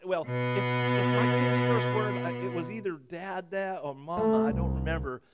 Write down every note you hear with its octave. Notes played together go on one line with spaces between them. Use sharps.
B2 B3
A3
C2